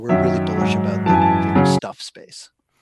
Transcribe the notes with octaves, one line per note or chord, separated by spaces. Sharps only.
F#2 D#3 F#3 E5
G#2 F#3
F#2 E3 G#5 A5
A5
C#3 F#3